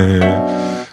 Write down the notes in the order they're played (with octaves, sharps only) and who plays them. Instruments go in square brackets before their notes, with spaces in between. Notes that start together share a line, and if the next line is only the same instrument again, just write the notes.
[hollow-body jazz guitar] F#2 C#5 [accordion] B2 [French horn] D4 [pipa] E5 F#5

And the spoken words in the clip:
Et